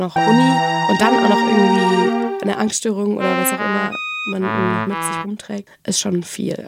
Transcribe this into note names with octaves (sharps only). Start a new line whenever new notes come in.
E3 G5 A#5
A#3 G4
C4
G#3
D#6
A2
E3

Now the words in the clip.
noch Uni und dann auch noch irgendwie eine Angststörung oder was auch immer man irgendwie noch mit sich rumträgt, ist schon viel.